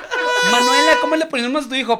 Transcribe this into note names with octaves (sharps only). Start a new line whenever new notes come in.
B4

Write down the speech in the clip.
Manuela, ¿cómo le ponemos a tu hijo?